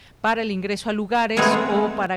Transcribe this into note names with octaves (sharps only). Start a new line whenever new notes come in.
G#3 A3 B3 C4 G#4 A#4